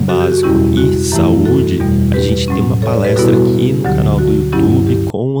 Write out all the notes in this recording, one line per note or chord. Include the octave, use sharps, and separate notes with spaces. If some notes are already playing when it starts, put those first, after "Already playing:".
Already playing: F#2 C#3 F#3
F#4 A4
G4
F#4
E2 B2 G3 C#4 E4 G4
F#4
F#2 E3 A3 E4 G4
F#4 A4
E2 B2 G3
G4 B4
A2 F#3 C#4
A4 C#5
B4 D5
G4 B4
B2 G3 B3 E4 F#4 A4
F#4 A4
D2 D3 F#3 G4
F#4
G2 F#3 C#4 E4 G4
G4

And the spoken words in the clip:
básico e saúde, a gente tem uma palestra aqui no canal do YouTube com o